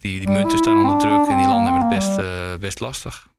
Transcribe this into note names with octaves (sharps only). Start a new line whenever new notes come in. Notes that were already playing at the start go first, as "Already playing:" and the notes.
G3
E4
E4
C4
D4
D4
D4
C4
A#3
C4
A#3
G3